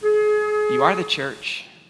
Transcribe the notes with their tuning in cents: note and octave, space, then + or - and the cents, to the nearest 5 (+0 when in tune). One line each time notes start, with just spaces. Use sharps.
G#4 +30